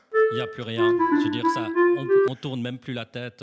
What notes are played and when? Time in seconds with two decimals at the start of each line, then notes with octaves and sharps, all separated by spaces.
0.14 A4
0.78 F4
0.99 E4
1.12 D4
1.44 E4
1.76 F4
2.08 G4